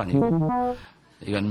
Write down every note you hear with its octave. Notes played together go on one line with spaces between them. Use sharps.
C#3
A#3
E3
D#3
B3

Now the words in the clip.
아니고, 이건